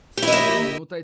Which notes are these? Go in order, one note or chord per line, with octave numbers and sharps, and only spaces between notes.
A#3 E4 G4 D#5